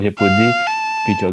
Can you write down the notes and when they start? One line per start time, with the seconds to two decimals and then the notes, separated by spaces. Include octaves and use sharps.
0.19 F5
0.67 A5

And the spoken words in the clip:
je peux dire video